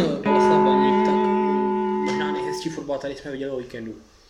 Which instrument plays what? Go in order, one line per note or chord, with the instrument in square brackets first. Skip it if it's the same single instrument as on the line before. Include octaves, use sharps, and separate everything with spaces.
[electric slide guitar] G#3 [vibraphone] F#4 A5 B5